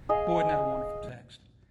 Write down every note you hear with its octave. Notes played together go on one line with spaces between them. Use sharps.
G#4 D#5 F5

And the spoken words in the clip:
Boy, isn't that a wonderful text?